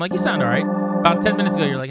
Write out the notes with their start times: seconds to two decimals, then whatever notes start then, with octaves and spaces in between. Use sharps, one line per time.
0.11 F3 G3 D4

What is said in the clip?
like, you sound all right. About 10 minutes ago, you're like,